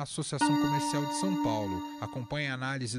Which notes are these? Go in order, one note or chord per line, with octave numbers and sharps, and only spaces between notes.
D4 A#5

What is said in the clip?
Associação Comercial de São Paulo. Acompanhe a análise